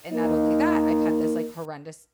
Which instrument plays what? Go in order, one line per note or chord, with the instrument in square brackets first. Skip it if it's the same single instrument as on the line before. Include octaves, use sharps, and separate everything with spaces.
[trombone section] A#3 D#4